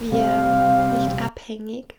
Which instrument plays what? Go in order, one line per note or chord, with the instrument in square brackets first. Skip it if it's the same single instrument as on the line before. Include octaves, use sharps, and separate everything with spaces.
[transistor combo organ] C3 G3 [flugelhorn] F5